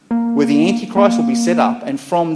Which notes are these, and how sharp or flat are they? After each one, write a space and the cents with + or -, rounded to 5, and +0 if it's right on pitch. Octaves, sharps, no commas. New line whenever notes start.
A#3 +0
A#3 +5